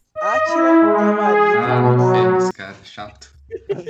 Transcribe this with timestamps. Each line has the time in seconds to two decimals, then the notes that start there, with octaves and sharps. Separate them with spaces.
0.15 D#5
0.45 E4
0.81 G#3
1.15 G#4
1.60 B2
1.96 F#3